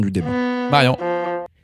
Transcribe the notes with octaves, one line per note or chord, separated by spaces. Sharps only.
B3
F3